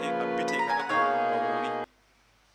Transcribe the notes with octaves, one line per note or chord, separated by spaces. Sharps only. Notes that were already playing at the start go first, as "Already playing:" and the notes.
Already playing: C#3 F3 A#3 F4 B4 C#5 F5
B5
A#5
G#5
F#5
B2 A#3 D#4 G#4 C#5 F5